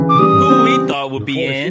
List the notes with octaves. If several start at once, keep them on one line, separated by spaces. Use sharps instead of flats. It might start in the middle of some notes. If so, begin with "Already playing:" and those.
Already playing: C#3 E3
D6
G3 D#6
C4